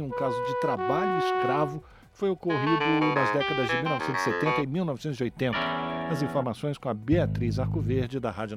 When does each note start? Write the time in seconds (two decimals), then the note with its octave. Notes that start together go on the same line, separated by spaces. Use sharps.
0.12 B4
0.77 F#4
2.50 G#3
2.66 A3
2.80 D3
3.01 B2
3.15 G#2
3.40 G4
3.69 E3
3.85 C4
3.99 D#2
4.14 F#2
4.29 F2
4.46 B2
5.53 E2 C#4 E4 A#4 D5
7.12 G#1